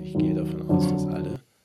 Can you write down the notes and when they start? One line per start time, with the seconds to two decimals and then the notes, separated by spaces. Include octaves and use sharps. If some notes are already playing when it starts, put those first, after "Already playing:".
Already playing: D#2 F#3
0.15 D#2 D#3 F#3
0.69 F2 D3 F#3